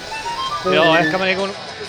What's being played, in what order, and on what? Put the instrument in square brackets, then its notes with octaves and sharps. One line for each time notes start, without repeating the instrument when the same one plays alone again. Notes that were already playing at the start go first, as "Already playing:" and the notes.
[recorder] A5
A#5
C6
D6
[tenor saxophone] F#3 [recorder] D#6
[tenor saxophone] D#3 [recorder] A6
[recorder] A#6
[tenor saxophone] D#3 [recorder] A6